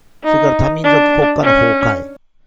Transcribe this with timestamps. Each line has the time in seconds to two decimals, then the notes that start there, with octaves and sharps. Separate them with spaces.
0.24 D#4
0.83 D4
1.43 C#4